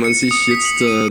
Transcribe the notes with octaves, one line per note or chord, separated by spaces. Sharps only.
C#7
D#6
B6
F#7
D#7